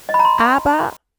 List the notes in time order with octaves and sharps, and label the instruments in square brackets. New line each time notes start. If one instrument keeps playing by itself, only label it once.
[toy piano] D#5
B5
A#5
C6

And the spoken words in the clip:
Aber